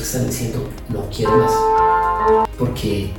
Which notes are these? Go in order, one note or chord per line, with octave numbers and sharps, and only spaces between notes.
C4 A4 C5
F4 F5
A3 A#5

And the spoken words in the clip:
que están diciendo, no quiero más, porque